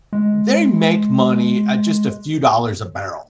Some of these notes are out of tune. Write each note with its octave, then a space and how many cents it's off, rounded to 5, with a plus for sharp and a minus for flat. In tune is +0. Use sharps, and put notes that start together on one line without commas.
G#3 +15